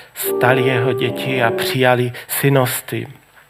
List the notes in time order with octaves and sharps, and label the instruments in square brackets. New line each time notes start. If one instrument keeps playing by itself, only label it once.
[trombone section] A#1 A#2 A#3 D4 A#4 [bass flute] G4
[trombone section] C#2 C#3 E3 G3 C#4
[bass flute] F#4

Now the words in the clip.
stali jeho děti a přijali synosti.